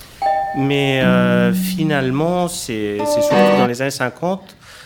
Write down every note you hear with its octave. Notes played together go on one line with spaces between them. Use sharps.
D#5 G5
F#3 D#4
D4
D#3 G3 B3 D4 D#4 F#4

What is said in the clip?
Mais euh, finalement, c'est surtout dans les années 50